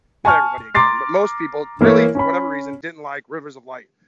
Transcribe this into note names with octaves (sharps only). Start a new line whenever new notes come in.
G#5 A5 C#6 F6
A#5 C6 D6 A6 C7
E3 A#3 E4 A#4 C#5
C#4 B5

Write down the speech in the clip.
not everybody again, but most people really for whatever reason didn't like Rivers of Light.